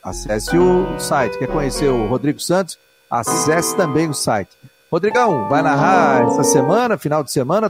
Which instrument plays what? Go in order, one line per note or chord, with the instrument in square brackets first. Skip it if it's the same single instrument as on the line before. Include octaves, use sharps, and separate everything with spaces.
[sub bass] F1 [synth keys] F4 G#5
[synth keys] C4 F#5 [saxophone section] D4 D#4 B4 [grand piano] G5 F#6
[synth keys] B1 C#3 [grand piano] F#3
[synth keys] G4 [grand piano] B4
[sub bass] D1 [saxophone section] A2 C#3 F#3 [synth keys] G3 F4 C6
[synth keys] G3 C5 [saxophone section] A#3 F#4
[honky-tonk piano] C3 E3 [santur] B3 D#5 [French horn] A4 [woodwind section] C6
[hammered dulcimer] A5
D5
C#3
G#3
A#3
A4
B3
A#4
G4